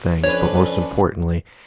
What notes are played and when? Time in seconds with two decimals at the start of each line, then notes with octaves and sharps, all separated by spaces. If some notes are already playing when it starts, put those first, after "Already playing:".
0.24 F2 C#4 D4 B4 C#5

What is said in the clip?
things but most importantly